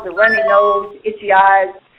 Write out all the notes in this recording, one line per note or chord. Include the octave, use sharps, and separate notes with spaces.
F6
A6
E5
C#6